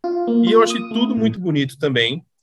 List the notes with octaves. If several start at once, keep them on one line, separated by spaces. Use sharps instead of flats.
F4
A#3
F4
D#6
A3
A2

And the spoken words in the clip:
E eu achei tudo muito bonito também.